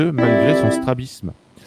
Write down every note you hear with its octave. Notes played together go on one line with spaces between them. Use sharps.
C2 F2 C3 C4 E4 D5